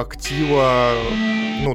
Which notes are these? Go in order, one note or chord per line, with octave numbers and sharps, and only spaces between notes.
F#4 G4 D#5
A3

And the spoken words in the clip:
актива, ну,